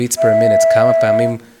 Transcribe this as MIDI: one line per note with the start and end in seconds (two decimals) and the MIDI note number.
0.18 1.26 76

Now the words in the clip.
beats per minute, כמה פעמים